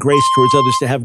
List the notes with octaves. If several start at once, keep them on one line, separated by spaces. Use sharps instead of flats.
C6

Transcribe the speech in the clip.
grace towards others, to have